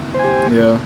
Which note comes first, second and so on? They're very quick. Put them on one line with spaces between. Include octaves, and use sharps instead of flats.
C5 G#5 G4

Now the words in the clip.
Ja.